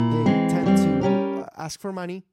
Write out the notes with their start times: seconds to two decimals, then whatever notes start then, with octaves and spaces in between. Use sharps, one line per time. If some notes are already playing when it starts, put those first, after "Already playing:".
Already playing: A#2 E4
0.26 E3 G#3 C4
0.63 F2 E3 G3 C4
1.01 G3 C#4 G4 A#4